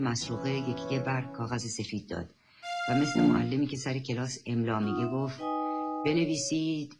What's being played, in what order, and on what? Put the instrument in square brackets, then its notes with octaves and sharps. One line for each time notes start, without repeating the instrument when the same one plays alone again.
[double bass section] E3 C#4
[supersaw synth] F5
[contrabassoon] A#1
[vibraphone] C#4 D#4 F4 F#5 D#6
C4 E5
D#4 B4 D#5 G5 G#5 D#6
C#5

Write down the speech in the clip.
مسروقه یکی برگ کاغذ سفید داد و مثل معلمی که سر کلاس املا میگه گفت بنویسید